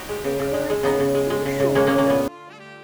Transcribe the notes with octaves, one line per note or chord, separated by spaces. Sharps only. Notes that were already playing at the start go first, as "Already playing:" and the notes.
Already playing: D#4 F#4
G#3
C#3
C#3
G#3
G#3
C#3 B3 D#4
C#3
G#3
G#3
C#3
C#3
G#3 A#3 C#4
G#3 A#3 C#4
A#3 C#4
A#2 B3